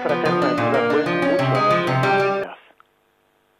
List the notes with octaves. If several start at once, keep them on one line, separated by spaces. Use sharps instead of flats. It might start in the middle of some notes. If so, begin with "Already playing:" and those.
Already playing: B3
F3
F3
D4
A#2
A#3
D4
F3
C#4
C3
G#3
F3
C3
G3
G3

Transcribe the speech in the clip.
fraterna ayuda, pues, mucho a nuestra debilidad.